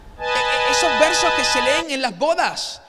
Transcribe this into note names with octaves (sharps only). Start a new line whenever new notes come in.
B4 D#5 G#5 A5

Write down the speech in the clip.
E, e, esos versos que se leen en las bodas.